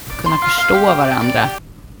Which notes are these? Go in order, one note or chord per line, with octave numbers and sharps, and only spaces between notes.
D5
C6
F5
F5
G4
G4
D5
D5
G4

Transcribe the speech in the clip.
kunna förstå varandra.